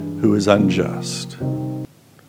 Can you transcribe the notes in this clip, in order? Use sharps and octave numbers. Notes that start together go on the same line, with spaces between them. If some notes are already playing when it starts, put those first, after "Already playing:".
Already playing: G2 E3 G#3
C3 F3 A#3
C3 D#3 G3 C4 D#4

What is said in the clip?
who is unjust?